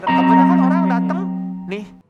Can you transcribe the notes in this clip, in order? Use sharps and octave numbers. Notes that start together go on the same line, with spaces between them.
F#3 C4 D#5 A#5